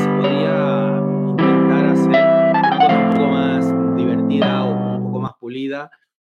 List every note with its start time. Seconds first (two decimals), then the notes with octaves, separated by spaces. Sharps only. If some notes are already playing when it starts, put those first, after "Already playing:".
Already playing: D3 G3 B3
0.24 C#5
1.39 E3 G3 C4
2.14 E5
2.54 A5
2.64 G#5
2.72 G5
2.80 F#5
2.89 A2 F3 A3 C4 F5
4.42 B2 G3 D#5